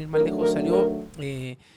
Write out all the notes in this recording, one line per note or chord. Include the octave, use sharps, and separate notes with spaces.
D#3 F#3 A3 D4 A#4
A#4
A#4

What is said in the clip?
ir más lejos, salió eh,